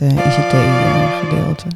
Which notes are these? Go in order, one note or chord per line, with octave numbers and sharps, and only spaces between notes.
F3 D5 F5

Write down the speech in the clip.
eh, ICT-gedeelte.